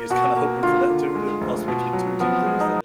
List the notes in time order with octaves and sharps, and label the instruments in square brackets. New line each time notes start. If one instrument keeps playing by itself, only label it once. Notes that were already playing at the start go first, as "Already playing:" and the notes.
Already playing: [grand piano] A#3
[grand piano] B2 [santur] F#4
[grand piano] A#3
[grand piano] D3 [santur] F4
[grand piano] D3
G#3
F1
B2
F#3
[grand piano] F3 [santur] B3
[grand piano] G#3
[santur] D#4